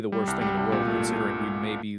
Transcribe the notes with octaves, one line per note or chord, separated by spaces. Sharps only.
G3
C2
G3
C2
A#2
A3